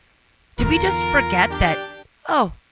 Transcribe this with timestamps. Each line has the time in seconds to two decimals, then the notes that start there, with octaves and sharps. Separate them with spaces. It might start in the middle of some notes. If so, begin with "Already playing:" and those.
0.59 E2 G#2 D3 F4 A#4
1.51 D4 G4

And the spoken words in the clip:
Did we just forget that, oh,